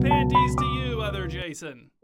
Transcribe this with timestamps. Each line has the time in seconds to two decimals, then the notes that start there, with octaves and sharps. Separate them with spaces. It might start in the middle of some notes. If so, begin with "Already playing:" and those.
Already playing: C#2 B2 F#3
0.11 A5
0.35 B5
0.58 D6